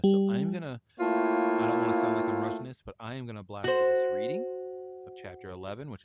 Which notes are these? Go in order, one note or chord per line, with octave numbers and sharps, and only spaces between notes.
G3
A3 A#3 E4 F4 C#5 G5
F#4 C5